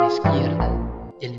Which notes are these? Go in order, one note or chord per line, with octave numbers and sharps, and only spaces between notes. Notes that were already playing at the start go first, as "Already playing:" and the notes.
Already playing: F4 G#4
G2 E3
A#1